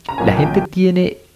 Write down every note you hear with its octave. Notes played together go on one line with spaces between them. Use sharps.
A#5
B1 A#2 A#3 G#5
G5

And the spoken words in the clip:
la gente tiene